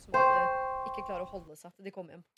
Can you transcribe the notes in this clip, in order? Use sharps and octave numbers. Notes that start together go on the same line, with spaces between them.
C5 G5 C6 C#6